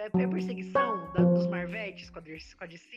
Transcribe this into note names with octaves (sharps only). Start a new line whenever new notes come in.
F#3
C#5
F3